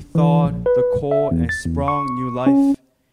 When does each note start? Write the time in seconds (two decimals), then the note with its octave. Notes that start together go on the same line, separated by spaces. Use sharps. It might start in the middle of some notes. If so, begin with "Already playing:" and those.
0.15 E3
0.45 A#1
0.66 B4
1.11 E5
1.31 E2
1.49 A6
1.65 E2
1.88 C#6
2.46 C#4